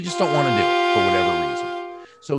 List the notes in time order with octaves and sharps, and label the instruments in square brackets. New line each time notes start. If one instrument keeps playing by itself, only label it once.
[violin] F4 G4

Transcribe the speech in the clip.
just don't want to do it for whatever reason. So